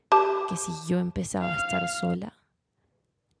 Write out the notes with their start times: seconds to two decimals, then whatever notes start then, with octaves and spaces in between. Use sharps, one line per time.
0.12 G4 A5
1.41 F5